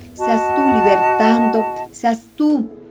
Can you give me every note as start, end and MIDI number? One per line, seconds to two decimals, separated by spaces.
0.18 1.82 66
0.18 1.82 75
0.18 1.82 78
0.18 1.82 81